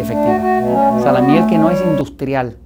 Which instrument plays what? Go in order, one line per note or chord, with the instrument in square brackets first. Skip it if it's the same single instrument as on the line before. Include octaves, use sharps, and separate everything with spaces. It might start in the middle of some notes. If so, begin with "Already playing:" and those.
Already playing: [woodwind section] A3
[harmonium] D4
F#4
F#4
B2
[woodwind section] F#3 [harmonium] C#4
[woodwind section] G3
[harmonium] B2 [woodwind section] A3
[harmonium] G3 [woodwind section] B3
[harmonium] F#4
[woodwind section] B3
[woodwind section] A3 [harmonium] C#4
[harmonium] C#4
[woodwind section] G3 [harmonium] C#5
[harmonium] D4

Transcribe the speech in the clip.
efectiva. O sea, la miel que no es industrial,